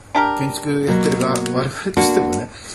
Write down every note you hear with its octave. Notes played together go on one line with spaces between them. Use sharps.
D4 G4 A#4
B2 F#3 A#3
D3 A#3 D4 F#4